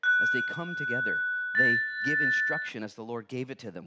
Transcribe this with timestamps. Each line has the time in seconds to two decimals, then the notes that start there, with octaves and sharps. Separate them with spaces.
0.03 F#6
1.55 A6